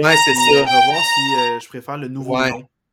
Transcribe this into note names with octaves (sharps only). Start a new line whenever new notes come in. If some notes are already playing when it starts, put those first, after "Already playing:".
A#5
A#5
G5
A#5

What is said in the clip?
Ouais, c'est ça. je vais voir si je préfère le nouveau nom